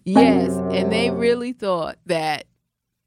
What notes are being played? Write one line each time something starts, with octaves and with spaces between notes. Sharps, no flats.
F#2 C3 C4 D#5 G#5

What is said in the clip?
Yes, and they really thought that